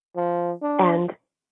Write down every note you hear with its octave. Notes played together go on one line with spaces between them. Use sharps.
F3
D4